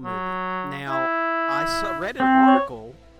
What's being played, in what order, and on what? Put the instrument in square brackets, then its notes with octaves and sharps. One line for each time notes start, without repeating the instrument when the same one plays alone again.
[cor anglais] F#3
E4
[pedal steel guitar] C4
[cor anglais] C#5